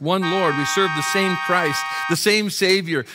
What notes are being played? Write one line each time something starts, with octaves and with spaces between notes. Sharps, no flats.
G5 A#5 C#6 D#6 G6